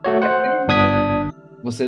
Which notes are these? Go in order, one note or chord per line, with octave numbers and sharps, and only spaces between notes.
A3 F#4 C#5
C5 F#5
G1 D4 D#6 G#6 B6